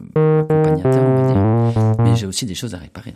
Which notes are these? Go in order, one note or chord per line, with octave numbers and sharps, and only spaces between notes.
D#3
D#3
C3
G2
A2
A#2
A2
A#2